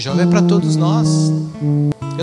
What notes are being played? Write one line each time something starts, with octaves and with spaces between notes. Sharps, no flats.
F3
D#3
D3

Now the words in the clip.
jovem, é para todos nós. Eu